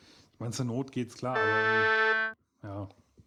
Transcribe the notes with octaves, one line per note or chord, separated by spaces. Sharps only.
A3 A4